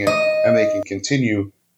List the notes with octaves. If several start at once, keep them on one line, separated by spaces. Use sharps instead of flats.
D#5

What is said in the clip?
it and they can continue